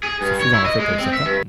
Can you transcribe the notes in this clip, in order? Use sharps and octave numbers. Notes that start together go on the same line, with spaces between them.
G#4
G2
C#5
E4
D#5
G#3
C4
E5
G2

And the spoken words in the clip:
c'est souvent la fête à Osaka.